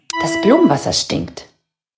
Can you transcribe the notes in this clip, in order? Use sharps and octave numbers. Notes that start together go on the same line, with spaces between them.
E4 B5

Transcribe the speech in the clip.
Das Blumenwasser stinkt.